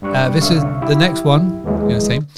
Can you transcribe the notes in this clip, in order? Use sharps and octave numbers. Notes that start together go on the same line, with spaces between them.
G2 G3 C#6 F#6
C2 D3 C#4 E5 F5 C#6
E4 G4
D#2 E3 F#3 G#3